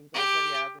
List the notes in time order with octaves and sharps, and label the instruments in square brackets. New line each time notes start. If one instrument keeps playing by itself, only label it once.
[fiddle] G4